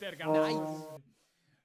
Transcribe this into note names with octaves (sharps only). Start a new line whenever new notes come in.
D#3